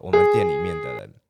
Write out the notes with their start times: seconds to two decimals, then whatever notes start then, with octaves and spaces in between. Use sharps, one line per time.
0.13 G#4